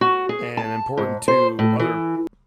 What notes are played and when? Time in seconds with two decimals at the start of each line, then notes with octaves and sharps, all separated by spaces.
0.01 F#4
0.29 G#4
0.57 A5
0.97 G#2
1.28 C5
1.59 A2
1.79 E3